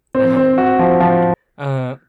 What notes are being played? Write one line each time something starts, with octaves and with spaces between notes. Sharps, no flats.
C4
C4
F#4
F3
F3